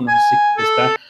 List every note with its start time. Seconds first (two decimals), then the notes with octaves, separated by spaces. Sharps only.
0.08 G#5
0.58 A4